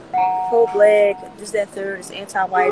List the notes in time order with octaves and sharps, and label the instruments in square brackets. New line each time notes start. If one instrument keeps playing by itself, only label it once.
[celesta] F#5 A#5